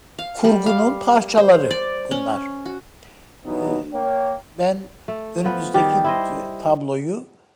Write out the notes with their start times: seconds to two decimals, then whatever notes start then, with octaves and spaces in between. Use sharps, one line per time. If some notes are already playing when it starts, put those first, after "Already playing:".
0.19 F5
0.44 G3
0.66 F5
1.37 C5
1.71 D5
2.11 C#4
2.66 F#4
3.45 G2 B2 E3 F#3 B3 D#4
3.93 A#3 C#5 G5
5.08 A3
5.44 F3 B3
5.74 D#3 G3 G4 G#4
6.04 E4 C5 D#5